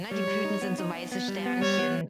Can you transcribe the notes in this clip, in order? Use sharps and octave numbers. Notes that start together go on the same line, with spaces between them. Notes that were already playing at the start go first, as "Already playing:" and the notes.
G3 C#5
G3
D#4
B3
D#4
B3
B3
G3
B3
G3 C#5
B3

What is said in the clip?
Ne? Die Blüten sind so weiße Sternchen.